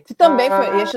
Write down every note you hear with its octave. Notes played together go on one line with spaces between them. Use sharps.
G3
G3
E4